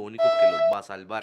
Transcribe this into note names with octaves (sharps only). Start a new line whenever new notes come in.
E5